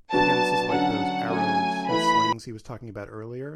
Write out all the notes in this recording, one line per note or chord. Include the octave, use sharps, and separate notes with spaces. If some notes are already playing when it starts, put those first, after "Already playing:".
F#3 B3 D4 F#4 A5
D3 F#3 C#4 F#5
F#3 A3 C#4 F#4 G#5
E3 A3 E4 B4 B5